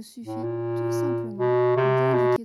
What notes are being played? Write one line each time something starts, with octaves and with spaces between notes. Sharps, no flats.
A2
A#2
B2
C3
B2